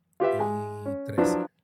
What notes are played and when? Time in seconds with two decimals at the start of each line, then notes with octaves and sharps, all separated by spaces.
0.20 F4 G4 B4 E5
0.39 G#3 G#5
0.86 C#4
1.18 F3 F#3 D4 E4 B4